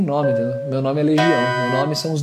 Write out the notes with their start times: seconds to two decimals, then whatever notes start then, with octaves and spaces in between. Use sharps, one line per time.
0.23 C#5
1.18 F#4 D#5 B5 G6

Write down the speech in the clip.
nome, entendeu? Meu nome é Legião. Meu nome são os